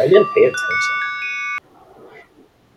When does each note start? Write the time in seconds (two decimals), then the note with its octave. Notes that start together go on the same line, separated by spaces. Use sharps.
0.14 D6
0.54 F#6
0.71 C#7
1.02 G#6
1.22 D#7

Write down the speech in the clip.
I didn't pay attention.